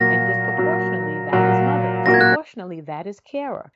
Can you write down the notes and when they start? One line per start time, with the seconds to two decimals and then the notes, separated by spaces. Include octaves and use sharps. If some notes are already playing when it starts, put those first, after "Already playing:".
Already playing: A#2 F#3 A#3 F#4 A#6
0.58 A#2 F#3 A#3 F#4
1.33 A#2 F#3 A#3 F#4
2.06 A#2 F#3 A#3 F#4 A#6
2.14 G#6
2.21 F#6